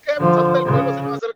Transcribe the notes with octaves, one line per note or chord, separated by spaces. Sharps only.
D3 F3
C#3